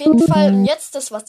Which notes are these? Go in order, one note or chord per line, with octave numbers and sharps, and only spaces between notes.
D#4
A#3
E4
D#3
G3